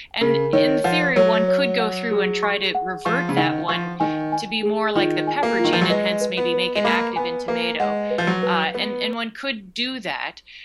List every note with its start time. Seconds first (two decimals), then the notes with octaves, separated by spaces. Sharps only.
0.21 C#3 A#4
0.53 D#3 C#5
0.84 F3 F#5
1.16 F#3 C#5
1.48 C#5
1.79 F#5
2.11 G#4
2.43 C#6
2.75 F#5
3.05 F3 C#6
3.29 C#3
3.37 D#3 F#5
3.68 F3 C#6
4.00 D#3 G#5
4.32 G#5
4.63 G#4
4.95 D#3 F4
5.27 G#5
5.43 A#3
5.59 F4
5.64 D#3
5.73 F3
5.81 F#3
5.90 G#3 B4
6.21 B4
6.37 B3
6.54 B4
6.75 G#3
6.84 A#3 B5
7.16 B3 G#5
7.48 A#3 B4
7.80 G#3 F#5
8.11 B4
8.18 F3
8.27 F#3
8.43 B4
8.74 B3 B4